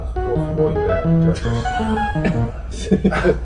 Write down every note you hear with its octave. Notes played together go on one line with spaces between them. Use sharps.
F#4
D#3
D#3
G#4
E5
E3
A#2
F#5
A3
G#5
D#3
A#2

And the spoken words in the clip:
ですけどすごいねイチャイチャしてだか